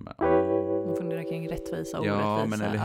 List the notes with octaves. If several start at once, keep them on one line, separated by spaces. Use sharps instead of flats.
E4 G4 B4 C#5